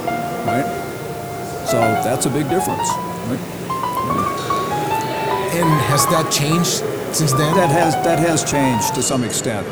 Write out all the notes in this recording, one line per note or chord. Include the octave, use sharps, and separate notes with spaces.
F5
F5
E5
F5
F#5
F#5
G#5
A5
A#5
B5
C6
B5
C6
C#6
D6
C#6
C#6
G#5
A5
B5
B5
C6
D6
C#6
C6
C#6
D6
D6
C6
B5
G#5
G#5
G5
F#5
F#5
F5
A5
A#5
A#5
A5